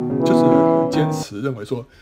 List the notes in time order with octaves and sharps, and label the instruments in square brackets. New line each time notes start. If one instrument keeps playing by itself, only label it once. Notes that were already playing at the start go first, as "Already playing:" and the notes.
Already playing: [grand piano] B2 D#3
C#3
[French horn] E3
[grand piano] B3
C#4
D#3